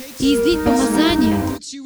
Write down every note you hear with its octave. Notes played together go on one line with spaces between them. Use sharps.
G#3 A#4
G3
G3 D#4
A#3
G#3
G3
G#2
F2
G2
C4